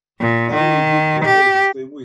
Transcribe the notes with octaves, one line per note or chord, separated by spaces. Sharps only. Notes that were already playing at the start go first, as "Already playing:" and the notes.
A#2
D#3
G4